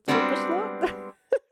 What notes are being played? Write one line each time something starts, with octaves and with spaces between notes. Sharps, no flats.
G3 G#3 B3 C4 D4 F#4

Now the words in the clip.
тобой пошло.